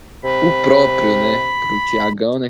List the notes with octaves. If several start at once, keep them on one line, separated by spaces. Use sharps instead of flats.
C3 B5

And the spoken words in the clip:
o próprio, né? Para o Tiagão, né?